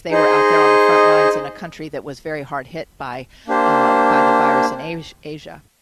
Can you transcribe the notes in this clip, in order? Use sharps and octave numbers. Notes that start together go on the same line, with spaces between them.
D#4 G#4 C5 D#5
A#3 D4 G4 C5